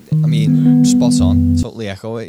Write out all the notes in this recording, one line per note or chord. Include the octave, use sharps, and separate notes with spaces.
D#3
G3
B3
B3
G3
D#3
F2
F2